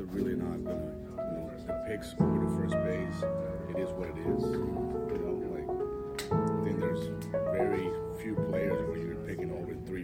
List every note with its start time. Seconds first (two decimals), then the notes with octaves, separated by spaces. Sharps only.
0.14 E2 B2 G#3
0.66 D#5
1.18 E5
1.69 E5
2.20 F#2 E3 A3
2.72 D#5
3.22 C#5
3.75 C#5
4.25 C#2 B2 F#3 A3
4.43 A4
4.77 F#4
4.94 A4
5.11 G#4
5.28 F#4
5.69 F#4
5.80 G#4
6.31 G#2 E3 A3 A4
6.82 B4
7.34 C#5
7.46 D#5
7.60 F#4
7.72 A4
7.85 A4
8.37 G#2 E3 A3 B4
8.53 C#5
8.71 B4
8.87 G#4
9.39 F#4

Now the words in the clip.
are really not going to, you know, the picks over the first base. It is what it is. You know, like I think there's very few players where you're picking over three,